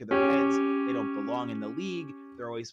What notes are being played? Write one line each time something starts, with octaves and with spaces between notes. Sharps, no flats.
C#4 G4